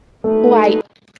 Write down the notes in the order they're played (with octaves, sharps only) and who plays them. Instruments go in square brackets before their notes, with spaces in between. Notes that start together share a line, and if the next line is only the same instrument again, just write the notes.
[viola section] F#3 A#3 D#4 G#4 B4 [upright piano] A3